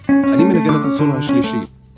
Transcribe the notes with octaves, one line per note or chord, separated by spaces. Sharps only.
C#4
C#4
A3
A3
D3 D6
C#4
D3
D3
C#4
A3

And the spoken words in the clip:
אני מנגן את הסולו השלישי.